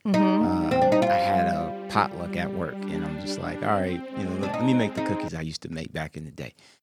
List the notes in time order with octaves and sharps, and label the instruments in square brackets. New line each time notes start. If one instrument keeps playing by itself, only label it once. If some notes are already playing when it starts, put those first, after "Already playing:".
[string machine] G3 [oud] D#4
[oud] C4
D4
D#4
F4
[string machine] D4
C4
G#3
[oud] D4
[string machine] G#3 [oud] D#4
[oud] D#4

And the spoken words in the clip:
Mhm. um, I had a potluck at work, and I'm just like, all right, you know, let, let me make the cookies I used to make back in the day,